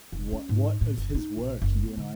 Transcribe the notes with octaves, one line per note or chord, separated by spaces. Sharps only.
F1
C#4
G#2
A2
F#1
D#4
A#1
F#1
B3
D3